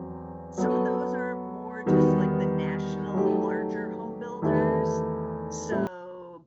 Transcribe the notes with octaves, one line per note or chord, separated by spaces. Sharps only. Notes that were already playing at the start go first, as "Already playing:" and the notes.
Already playing: E2 F#3 C4
F#3 B3 F#4 A4
E2 D#3 G3 B3 F#4
F#3 A3 D#4 G4
E2 D#3 A3 E4 G4
A2 G3 C4 E4